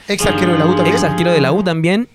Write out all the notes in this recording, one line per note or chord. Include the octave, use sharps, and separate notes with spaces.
G2 D#3 F3 G3 G#3 G#4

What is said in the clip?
Ex arquero de la U también. Ex arquero de la U también.